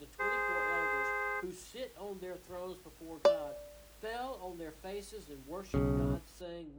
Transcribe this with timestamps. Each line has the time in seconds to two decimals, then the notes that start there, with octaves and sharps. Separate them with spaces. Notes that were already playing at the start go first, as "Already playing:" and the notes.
0.19 G#4 C5
3.25 D5
5.74 B1 C#3